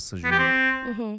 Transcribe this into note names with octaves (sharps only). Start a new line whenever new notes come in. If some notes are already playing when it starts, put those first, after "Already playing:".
B3
G4
C4